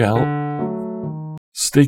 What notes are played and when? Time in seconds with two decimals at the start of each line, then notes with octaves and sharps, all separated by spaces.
0.15 D3
0.59 F#3 A3
1.03 D#3